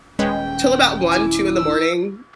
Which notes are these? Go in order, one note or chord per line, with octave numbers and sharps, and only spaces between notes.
D#1 G#3 C#4 B4 C#5 G5
E4 G#5 D6
E6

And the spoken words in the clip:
till about one, two in the morning.